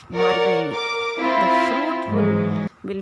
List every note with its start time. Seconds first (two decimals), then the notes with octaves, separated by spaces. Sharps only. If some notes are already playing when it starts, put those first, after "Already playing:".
0.15 A#4 C#5 D5 F#5
0.70 A#4 D6
1.19 C4 E4 F4
2.09 G#2 E3 F#3 G#3